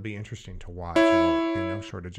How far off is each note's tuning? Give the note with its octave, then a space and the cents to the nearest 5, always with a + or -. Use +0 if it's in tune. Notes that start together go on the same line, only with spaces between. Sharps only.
E4 +5 C#5 +0